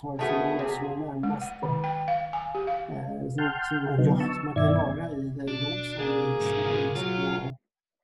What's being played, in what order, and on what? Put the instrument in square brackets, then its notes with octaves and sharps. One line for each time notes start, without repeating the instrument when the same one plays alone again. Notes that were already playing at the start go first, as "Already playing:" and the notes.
[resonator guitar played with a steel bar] D#3 A3 B3 [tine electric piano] F#4 F#5 A5 [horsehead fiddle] G#4
[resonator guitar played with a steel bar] C3
[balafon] G#3
F#5
D#3
G5
F5
G#5
G4
F5
[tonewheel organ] F#5 G5 A5 C6 F6 G6
D3 F#3 B3 D#4
A5 C#6 E6
G2 B2 D#3 D5 E5 G#6
[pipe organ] B2 [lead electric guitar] D4
[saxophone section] A#3 G#4
[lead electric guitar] G#2 C#3
[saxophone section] F#3 [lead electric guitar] F4